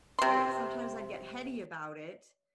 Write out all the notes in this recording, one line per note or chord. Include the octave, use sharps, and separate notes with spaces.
C3 C6